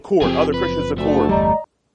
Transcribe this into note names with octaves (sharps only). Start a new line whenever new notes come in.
F#1 F3 C4 G4 G#4
B4
D2 A3
G1 E2 G3 D5 D#5 A#5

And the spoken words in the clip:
court, other Christians to court.